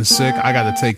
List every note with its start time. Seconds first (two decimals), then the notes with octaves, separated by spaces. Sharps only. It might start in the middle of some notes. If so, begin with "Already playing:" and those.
0.11 A#3 G5